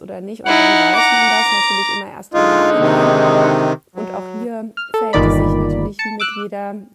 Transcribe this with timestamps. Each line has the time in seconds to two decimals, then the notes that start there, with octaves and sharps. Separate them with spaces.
0.46 D#4 E4 F#5
0.94 A#5 D6
2.34 D3 G#3 D#4 F4
2.79 C3 D#3
3.96 F#3
4.77 F6
4.94 A4
5.13 G1 A#2 D#3 D5 B5
5.99 A5 C#7
6.20 D6 E6 F#6